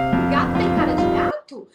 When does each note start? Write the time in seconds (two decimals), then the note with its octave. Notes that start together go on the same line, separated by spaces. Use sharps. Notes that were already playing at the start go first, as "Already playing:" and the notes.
Already playing: C3 F5
0.13 F2
0.34 G1
0.55 F2 F4
0.77 F2 D#4
0.98 G3 F4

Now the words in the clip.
O gato tem cara de gato?